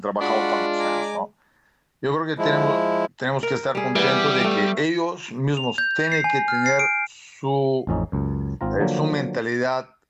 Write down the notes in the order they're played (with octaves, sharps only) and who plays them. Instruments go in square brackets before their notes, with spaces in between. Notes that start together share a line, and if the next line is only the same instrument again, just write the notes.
[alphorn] G#3 [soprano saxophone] D4 [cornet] F4 [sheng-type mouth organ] F#4 F#5 B5
[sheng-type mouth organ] G#5 A#5 D6
[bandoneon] F3 G#3 E4
[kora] A#4
G3 G#4
[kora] E3 B3 [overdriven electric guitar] G3
[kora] A3 F5
[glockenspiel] F7
G6
C7
G#5
F6
C7
D7
[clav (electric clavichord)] A1 F2 C#4 D#4
C#2 F#2
G#1 C4 F4 A#5
D3 F3 F#3 A#3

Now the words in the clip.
trabajado tantos años, ¿no? Yo creo que tenemos, tenemos que estar contentos de que ellos mismos tienen que tener su, eh, su mentalidad,